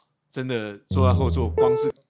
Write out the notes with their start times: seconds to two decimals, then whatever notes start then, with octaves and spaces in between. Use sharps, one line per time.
0.91 F#2
1.14 E2
1.58 A4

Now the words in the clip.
真的坐在后座，光是。